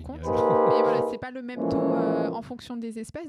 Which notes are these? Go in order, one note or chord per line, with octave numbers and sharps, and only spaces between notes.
A#3 D#4 G4 G#4 B4 C5
A#2 E3 F3 G#3 A3 C#4